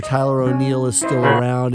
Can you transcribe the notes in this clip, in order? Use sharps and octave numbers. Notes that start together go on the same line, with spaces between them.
D#5
C#4
E4 C5 D#5
C#3 F#4 C5